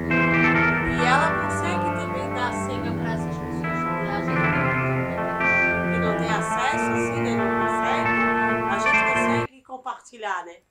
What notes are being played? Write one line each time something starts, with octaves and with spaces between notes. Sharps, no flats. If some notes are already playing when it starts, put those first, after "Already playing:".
Already playing: E2
E3 C5
E2 G4
A4
E2 A#4
E2
A3 D4
G2
G2
F3
A3
G2
A3
G2
E2
D3
D3
E2
E2 E4
F3
E2
D3 C4
D4
E4
C3 F4
C3
F2
A3
F2 G4
F2
F2
E3
A3
A3
A#2
A#2
A#2
A3
A3
A#2
A#2 A4
A3
A3
A3
D5
A3 C5
A#2 C5